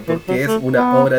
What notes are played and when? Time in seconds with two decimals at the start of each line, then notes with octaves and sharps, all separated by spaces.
0.08 E3
0.28 F#3
0.47 A3
0.77 B3